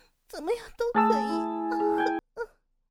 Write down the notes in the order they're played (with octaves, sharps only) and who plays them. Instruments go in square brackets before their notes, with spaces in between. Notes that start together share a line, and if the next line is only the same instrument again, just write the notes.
[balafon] A3 [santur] G#4 A5 E6
[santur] E4
[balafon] G#4
[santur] G5 G#5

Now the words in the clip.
怎么样都可以啊。